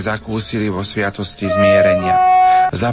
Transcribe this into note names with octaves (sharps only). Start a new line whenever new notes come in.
D#5
F#4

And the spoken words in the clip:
zakúsili vo sviatosti zmierenia, za